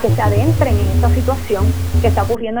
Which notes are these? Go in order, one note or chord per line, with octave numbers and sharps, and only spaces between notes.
A2
G2
G2
A2
G2
E2
F2
E2
F2
E2
F2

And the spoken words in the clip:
que se adentren en esta situación que está ocurriendo